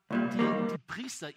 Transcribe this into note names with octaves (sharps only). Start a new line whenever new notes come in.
C2 A#2 G3
D#2 D#3 G3 A#3